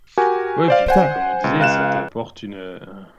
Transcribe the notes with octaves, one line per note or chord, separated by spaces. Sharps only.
F#4 G4 A#4 G#5
C5 D5 F5
C5 F#5 G#5
C#2
C#2 F5 F#6 E7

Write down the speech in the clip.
Ouais, puis Putain. comme on disait, ça t'apporte une, euh,